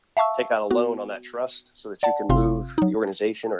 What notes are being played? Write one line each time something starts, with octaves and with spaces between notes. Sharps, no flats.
E5 F5 A5 C#6 E6
B3 F#4
D5 F#5 A5
G1 C3 C4 F4 F5 C6
F#3 D#4